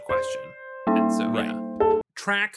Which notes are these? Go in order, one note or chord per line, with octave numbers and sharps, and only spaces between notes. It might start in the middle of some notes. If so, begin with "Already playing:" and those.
Already playing: D5
C5
G3 A#3 D#4
A4